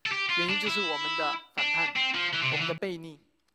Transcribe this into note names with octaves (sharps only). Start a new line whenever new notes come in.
A4
G4
F4
D4
E4
D4
C4
F3
E3
C3
D3
E3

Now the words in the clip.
原因就是我们的反叛，我们的悖逆，